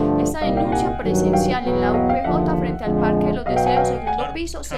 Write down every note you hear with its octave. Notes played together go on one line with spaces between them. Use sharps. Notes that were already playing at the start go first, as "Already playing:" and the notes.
Already playing: G2 D3 F3 A3 D4 F#5
C2 A#2 G3 A#3 D#4 D#5 F5
F5 G5
F#5 G#5
G2 D#3 F#3
F5 G5
E2 B2 F#3 B3
D#5 F5
F5 G5
D#2 D3 F3 E5 F#5
F2 D3 F3 G#3
B2 F#3 B3 D#5 F5
F5 G5
F#5 G#5
F5 G5
F#5 G#5